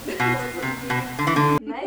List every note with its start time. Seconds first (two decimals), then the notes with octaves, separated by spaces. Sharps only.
0.20 B2
0.62 C3
0.90 B2
1.19 D3
1.27 E3
1.36 D3